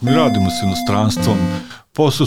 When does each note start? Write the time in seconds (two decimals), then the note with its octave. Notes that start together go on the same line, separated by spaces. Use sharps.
0.07 B3 F5
1.17 G2 F3